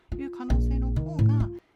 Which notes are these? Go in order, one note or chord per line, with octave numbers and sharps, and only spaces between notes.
F4
A#1
D#3
A2
F4